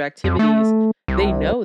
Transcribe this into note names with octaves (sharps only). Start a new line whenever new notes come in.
F2
A3
C2